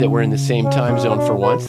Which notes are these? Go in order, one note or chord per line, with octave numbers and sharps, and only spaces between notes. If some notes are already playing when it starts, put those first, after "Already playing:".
Already playing: C#3
C#4
B2 C#4
C#4
D4
B4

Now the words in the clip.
that we're in the same time zone for once.